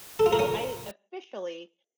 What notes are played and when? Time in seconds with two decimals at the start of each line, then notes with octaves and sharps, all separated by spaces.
0.19 A4
0.26 F4
0.33 A#4
0.39 C#4